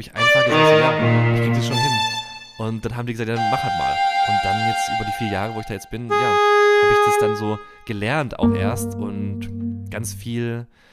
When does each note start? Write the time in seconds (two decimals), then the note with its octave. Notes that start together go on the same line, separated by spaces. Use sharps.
0.19 D5
0.49 D#3
1.00 A#2
1.72 A5
3.36 F5 G5
6.10 G#4
8.43 G2 A#3